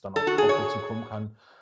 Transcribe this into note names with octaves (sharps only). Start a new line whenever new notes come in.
A4
F#4
G#4
C#5